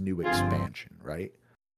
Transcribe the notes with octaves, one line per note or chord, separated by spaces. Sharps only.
G1 G2 D3 F3 C4 F4 G#4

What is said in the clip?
new expansion, right?